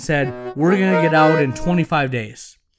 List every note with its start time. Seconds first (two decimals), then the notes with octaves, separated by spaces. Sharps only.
0.22 B2 F#4
0.45 F#4
0.53 B2
0.68 G#4
0.83 D#4
0.91 A#4
1.14 D#4 B4
1.45 D#4